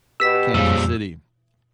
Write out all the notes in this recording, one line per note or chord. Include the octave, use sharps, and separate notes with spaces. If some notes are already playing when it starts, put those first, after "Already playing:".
B2 G4 B4 E6 B6 E7
F2 A#2 C#3 F3 G3 E6